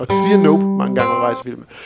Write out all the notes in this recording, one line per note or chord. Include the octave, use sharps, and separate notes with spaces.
G3
C4